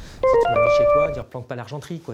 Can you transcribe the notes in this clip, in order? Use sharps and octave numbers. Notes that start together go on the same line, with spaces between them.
C5
A#4
F5
D5
D5